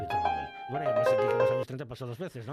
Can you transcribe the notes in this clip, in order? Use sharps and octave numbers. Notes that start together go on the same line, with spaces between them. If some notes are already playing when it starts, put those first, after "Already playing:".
Already playing: F5
G#5
G5
F5
D#5
D#5
C5
G#4
A#4
C5